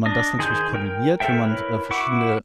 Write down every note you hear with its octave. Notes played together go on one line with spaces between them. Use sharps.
D4 D#5
D#3 G#4 C5 G#5 G6
A#4 G5
A4 A#4 C5 E5 G5
E4 A#4 B4 C#5
E4 F#4 F#5 C#6 D6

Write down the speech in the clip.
man das natürlich kombiniert, wenn man äh, verschiedene